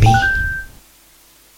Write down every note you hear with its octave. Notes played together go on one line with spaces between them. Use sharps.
G5
F#6
G6